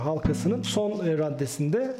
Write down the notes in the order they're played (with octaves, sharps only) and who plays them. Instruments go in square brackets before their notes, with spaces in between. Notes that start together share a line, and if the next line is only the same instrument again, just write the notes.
[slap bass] A2 F#3 B3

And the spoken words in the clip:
halkasının son e, raddesinde